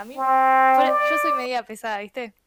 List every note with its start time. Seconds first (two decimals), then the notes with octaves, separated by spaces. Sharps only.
0.17 C4
0.86 D5